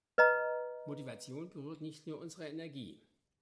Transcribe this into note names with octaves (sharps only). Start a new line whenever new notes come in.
B4 D#5 A#5